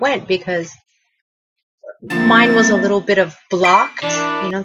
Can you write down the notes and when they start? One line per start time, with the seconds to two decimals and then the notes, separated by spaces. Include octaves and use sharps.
2.10 D3 F3 A#3 C4 E4 A6
3.64 B6 D7
4.03 E3 D4 A#4 D5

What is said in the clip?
went because mine was a little bit of blocked, you know,